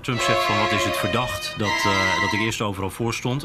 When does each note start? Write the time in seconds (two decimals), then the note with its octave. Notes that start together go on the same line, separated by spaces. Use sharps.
0.15 F4 C#5 E5
0.85 D#5
1.65 E4 A#5 C6 B6